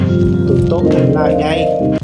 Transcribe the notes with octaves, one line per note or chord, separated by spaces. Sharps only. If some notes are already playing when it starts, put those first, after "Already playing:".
Already playing: G1 F2 C3 G3
F4
F4
D3 F3 A3 C4 D#4 A#4
C5
D5
D#5
F5
D#5
D5
C3 D#3 G3 D#5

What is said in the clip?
tôi tốt hắn lại ngay.